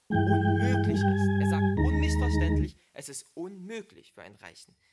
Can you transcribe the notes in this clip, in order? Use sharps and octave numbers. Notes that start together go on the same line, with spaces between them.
G2 E3 G#3 G5
G2 G3 G#5
G5
G#5
D#2 D#3 G#3 A#5